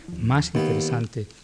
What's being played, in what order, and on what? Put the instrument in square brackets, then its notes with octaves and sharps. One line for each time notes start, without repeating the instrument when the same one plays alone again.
[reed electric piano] D#2 F3
[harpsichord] D#2 B3 [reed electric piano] D#3